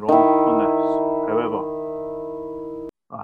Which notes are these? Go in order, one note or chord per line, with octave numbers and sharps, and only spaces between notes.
D#3 E4